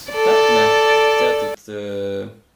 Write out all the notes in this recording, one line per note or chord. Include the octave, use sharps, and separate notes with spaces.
A4 D5